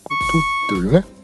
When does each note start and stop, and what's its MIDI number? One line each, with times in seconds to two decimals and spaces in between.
0.11 0.76 85